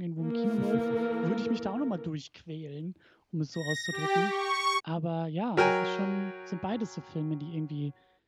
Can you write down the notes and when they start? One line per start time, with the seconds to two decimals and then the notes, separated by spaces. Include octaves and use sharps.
0.22 E3 A#3 A4 A#4
3.52 A#6
3.92 G4
4.29 C#6
5.57 F#3 A#4 G5 G#5